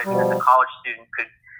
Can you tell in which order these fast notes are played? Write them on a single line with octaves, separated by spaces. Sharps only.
G3 B2 F3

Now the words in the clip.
I mean, as a college student, could